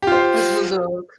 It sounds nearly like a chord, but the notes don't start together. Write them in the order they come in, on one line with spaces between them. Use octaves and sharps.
G4 F4 C5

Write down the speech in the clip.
Hoş bulduk.